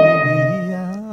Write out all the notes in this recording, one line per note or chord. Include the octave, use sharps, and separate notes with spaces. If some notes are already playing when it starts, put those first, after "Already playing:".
Already playing: D#5